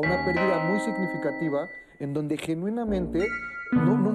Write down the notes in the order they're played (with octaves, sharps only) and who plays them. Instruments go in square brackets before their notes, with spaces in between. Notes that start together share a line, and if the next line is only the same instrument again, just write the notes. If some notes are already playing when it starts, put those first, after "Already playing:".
[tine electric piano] D#2 C#4 [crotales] B6
[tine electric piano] C4 D#4
[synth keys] A#1
F6 B6 C#7
D3 B3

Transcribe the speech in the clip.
una pérdida muy significativa en donde genuinamente no, no